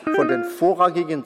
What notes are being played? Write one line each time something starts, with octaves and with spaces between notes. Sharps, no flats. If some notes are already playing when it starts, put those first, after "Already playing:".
D#4
G4
D#4
F4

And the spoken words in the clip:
von den vorrangigen